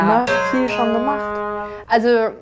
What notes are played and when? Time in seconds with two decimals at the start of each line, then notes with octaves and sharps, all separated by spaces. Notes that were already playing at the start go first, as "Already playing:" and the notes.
0.27 F#3 G#3 C5
0.68 G#3 G#4